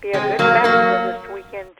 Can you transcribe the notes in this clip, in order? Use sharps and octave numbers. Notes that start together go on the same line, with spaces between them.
G#3 C4
F#3 A#3
F#3 A#3